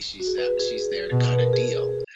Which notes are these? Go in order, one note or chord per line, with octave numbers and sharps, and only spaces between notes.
F#4
G#4
B4
G#4
B2
B4
A#4
G#4